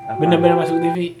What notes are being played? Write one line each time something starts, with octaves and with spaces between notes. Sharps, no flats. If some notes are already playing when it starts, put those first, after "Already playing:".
Already playing: G5
F#4
B4
B4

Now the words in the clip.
Bener-bener masuk TV.